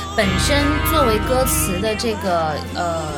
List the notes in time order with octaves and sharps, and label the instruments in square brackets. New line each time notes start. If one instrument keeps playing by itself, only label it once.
[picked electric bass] A1 E2 C3 [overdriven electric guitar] D#3
[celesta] E6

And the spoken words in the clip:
本身作为歌词的这个呃